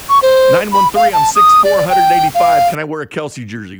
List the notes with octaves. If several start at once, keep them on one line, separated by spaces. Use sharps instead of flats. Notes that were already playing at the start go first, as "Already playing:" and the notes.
C#6
C5
B5
F5
A5
D#6
D5
G5
F5